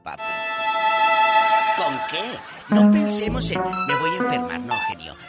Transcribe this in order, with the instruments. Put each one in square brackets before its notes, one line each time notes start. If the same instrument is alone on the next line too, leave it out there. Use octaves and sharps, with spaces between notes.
[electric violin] E5 A5
[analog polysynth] G#3
A1
F#3
E6
B4
B3
A5